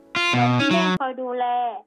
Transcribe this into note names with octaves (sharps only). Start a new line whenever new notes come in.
F4
B2
C#4
F#3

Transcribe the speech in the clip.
เหมือนที่แม่คอยดูแล